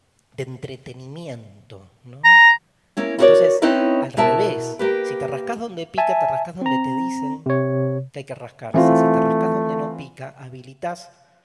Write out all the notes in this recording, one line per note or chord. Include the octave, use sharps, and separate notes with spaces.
A#5
A#3 C#4 E4
E4 F#4 A#4 B4 C#5 D5
C4 C#4 D#4 E4 B4 D#5
B2 E4 A#4 E5 A5
A#3 G4 B4
E5 G#5 A5
C4 A#5
C3 C#5
E3 A3 C4 F4